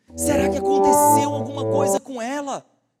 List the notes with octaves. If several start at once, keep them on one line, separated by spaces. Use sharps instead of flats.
E2
G3
G3
D4
A2
A2
A2
G3